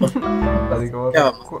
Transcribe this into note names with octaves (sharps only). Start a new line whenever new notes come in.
G#3 E4 F#4 D6
C2 A2 D5 A5